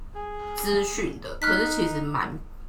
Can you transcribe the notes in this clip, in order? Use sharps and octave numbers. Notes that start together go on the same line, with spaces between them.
G#4
D#4 F6 F#6 B6